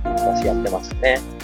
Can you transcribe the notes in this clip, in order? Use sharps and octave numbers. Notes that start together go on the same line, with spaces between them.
A#2 F4
F3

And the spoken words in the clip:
私やってますね。